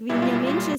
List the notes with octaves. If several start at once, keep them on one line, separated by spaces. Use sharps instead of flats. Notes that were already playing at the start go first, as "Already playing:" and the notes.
B1 A#2 G3 E4
F4
E4
B1 A#2 G3 F4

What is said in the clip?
weil wir Menschen